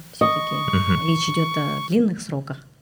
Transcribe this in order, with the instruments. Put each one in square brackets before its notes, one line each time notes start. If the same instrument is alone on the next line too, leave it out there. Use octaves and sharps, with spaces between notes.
[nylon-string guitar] D#5 [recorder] C#6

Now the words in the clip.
Все-таки угу. речь идет о длинных сроках.